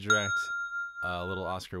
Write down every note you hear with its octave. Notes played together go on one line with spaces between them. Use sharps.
F6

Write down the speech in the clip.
direct a little Oscar